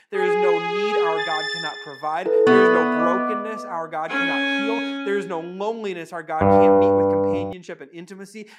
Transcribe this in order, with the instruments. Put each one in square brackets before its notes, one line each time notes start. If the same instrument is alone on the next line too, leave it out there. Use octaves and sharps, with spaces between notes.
[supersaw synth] G#4
A6
[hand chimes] E4 A4 B4
[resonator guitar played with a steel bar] B3 [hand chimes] D5 E5 C#6
[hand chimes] D#5 D6
[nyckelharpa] C#4 G#5
[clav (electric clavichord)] G2